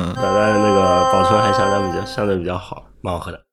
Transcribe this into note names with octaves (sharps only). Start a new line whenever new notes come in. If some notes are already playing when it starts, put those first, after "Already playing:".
C4 G6